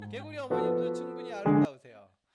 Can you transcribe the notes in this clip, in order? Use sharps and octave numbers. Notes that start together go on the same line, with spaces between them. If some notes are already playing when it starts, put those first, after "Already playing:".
Already playing: G#2 G#3
F3 B3 F#4 A4
D3 G#3 D4 G#4